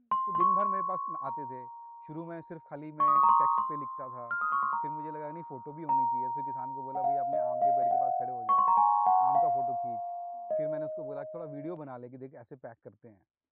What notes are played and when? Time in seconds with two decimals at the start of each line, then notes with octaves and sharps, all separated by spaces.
0.11 C6
0.35 C6
0.40 C#6
1.27 A#5
3.00 C#6
3.08 D#6
3.16 C#6
3.23 A#5
3.29 C6
3.58 C6
4.31 F6
4.41 D#6
4.52 C#6
4.63 C6
4.73 A#5
5.89 A#5
6.95 F#5
7.04 F5
7.33 D#5
7.61 F5
7.82 F5
7.91 F#5
8.49 C#6
8.58 C6
8.68 A#5
8.77 G#5
9.06 F#5
9.35 F5
10.51 D#5